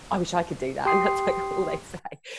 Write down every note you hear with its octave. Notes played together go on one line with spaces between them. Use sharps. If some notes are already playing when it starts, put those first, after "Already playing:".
G4 G5 C6 D#6 C7